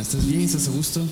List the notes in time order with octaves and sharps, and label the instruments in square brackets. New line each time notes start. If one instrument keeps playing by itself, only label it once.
[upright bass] F3 C#4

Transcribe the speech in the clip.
¿Estás bien? ¿Estás a gusto?